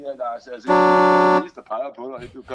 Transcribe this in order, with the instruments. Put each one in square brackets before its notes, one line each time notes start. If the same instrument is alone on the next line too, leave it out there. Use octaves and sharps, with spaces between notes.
[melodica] F#3 D4